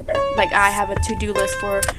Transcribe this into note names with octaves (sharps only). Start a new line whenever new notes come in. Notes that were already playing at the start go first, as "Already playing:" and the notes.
C#5
A5
C5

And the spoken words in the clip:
like I have a to-do list for